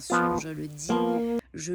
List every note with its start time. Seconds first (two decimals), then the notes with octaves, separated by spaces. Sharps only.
0.10 F3 B3 F4
0.89 F3 A#3 B3 F4